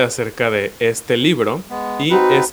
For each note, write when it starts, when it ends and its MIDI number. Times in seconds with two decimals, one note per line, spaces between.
1.70 2.03 56
1.70 2.03 59
2.10 2.44 60
2.10 2.44 63
2.10 2.40 66
2.10 2.44 71